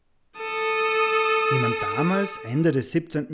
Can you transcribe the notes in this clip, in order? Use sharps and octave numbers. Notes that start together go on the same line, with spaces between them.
A4 D#6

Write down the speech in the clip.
Wie man damals, Ende des 17.